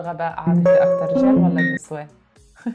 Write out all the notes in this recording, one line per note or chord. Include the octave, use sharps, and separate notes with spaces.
F3
C#5
C4
F3
A#6